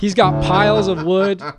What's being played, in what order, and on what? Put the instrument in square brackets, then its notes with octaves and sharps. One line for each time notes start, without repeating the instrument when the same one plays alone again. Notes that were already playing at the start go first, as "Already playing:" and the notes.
[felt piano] D2 [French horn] A2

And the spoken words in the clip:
He's got piles of wood